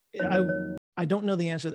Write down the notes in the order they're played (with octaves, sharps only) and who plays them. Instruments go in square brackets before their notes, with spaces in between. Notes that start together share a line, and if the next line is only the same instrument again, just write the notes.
[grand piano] F2 D#3 F#3 A#3 D#4 [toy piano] C#5
[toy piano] C#5
C#5